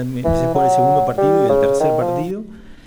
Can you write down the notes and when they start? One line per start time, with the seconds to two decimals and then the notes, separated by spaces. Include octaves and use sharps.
0.24 E3
0.55 F#3
1.18 G3
1.49 C#3
1.80 D#3
2.01 F3